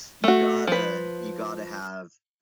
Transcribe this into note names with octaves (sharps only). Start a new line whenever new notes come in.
A3 F#4
F3 B4